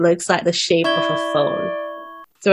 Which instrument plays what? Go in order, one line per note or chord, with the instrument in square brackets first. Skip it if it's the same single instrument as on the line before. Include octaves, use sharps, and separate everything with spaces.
[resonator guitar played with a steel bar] E4 [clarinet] D5 [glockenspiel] C#6 G#6 G7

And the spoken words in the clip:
looks like the shape of a phone. So